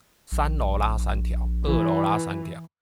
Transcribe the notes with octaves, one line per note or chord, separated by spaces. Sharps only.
A#1
E3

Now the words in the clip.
三楼拉三条，二楼拉三条，